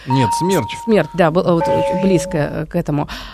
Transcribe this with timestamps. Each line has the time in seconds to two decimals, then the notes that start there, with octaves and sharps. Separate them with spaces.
0.10 A#5
1.60 C#5 A5